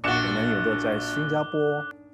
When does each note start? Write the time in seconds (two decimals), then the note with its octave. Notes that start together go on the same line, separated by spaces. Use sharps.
0.04 A#1 D4 F#4 D6 F#6 C#7 E7 G7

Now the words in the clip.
可能有的在新加坡，